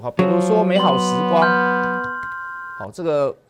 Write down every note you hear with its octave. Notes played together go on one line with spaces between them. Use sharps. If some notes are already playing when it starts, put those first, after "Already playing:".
F3 F#3
B3 C6 F#7
C6 F6 G6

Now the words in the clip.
好，比如说美好时光。好，这个